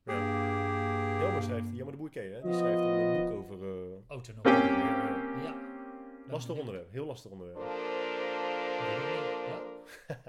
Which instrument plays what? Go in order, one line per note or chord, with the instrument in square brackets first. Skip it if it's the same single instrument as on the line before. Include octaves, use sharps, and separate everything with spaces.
[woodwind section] G2 A#3 [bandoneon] G4 G#4
[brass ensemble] F3 B3 F4 D#5
[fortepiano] A#3 C4 C#4 G4 G5
[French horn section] F3 A#3 D4 A4 A#4 C5